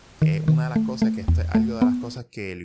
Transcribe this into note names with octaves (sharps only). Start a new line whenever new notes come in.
D#3
D#3
A3
A3
E2
A3
B3